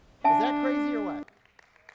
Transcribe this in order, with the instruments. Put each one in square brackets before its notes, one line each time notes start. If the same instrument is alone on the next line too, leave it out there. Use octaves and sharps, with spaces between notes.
[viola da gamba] D4 [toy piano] E5 G#5 A5